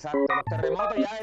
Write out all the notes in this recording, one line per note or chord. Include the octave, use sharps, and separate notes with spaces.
C#4 G#4 C#5 B5
F#5 B5 C6 D6 D#6 A#6
A2 A5
G4 A#4 C5
D#5 G#5 D#6
C4 C#4 D#5